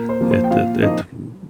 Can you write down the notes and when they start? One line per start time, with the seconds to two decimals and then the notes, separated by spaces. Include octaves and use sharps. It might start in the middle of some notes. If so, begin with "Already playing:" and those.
Already playing: A#2 A#4
0.09 C5
0.21 F3 A#3
0.31 C5
0.44 G5
0.51 A#2 F4 F5
0.82 F3 A#3 D#4 D#5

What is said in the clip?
et, et, et,